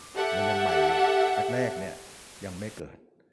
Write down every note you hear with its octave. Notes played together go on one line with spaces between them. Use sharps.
G4 A4 E5 F#5